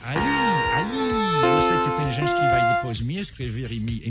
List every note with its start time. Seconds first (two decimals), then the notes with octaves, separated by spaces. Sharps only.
0.16 C#2 A#4 A#5
0.91 A4
1.43 C4 F4
2.22 F4 F5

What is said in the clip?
Aí, aí, eu sei que tem gente que vai depois me escrever e me, e